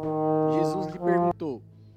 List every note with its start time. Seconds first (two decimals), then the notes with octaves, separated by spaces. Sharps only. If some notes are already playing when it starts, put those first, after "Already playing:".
Already playing: D#3
1.00 F3